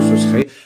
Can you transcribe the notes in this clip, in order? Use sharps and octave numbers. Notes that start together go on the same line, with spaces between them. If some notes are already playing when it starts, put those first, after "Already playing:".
Already playing: A2 E3 D4